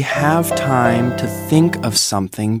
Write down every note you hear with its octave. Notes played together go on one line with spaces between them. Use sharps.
E5
G2 E3 D5
C5 E5
G2 E3 C5 E5
G2 E3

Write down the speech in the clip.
have time to think of something